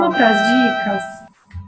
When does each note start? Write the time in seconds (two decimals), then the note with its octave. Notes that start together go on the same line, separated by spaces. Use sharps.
0.12 E5 G5